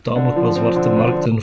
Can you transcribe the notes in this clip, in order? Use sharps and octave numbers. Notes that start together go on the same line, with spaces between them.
D3
F3
C4
D3
D3